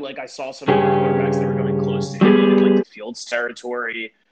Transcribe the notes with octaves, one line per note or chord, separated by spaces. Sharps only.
G2 C#3 C#4 G4 G#4
F#3 G3 B3 G4 G#4